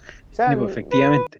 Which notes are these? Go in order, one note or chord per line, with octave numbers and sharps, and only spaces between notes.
B4